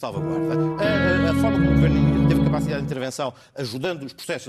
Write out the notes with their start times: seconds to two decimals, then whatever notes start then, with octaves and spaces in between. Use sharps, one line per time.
0.12 D#3 E4
0.85 F1 C#4
1.54 D2 E3